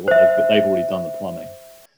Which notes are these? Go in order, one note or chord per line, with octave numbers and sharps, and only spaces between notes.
C5 E5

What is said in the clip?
What they've but they've already done the plumbing.